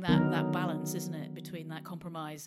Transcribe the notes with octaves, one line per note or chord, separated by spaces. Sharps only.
D3 D#3 F#3 B3 D#4 A#4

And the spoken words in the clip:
that that balance, isn't it, between that compromise